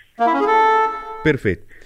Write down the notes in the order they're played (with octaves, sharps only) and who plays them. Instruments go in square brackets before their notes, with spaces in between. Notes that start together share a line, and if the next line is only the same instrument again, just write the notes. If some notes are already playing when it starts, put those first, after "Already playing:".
[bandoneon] A#3
E4
C#4
G#4
A4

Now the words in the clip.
Perfeito.